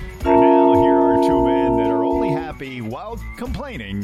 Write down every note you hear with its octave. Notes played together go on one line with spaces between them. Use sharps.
C#4 F4 A#4 E5 A5 A#5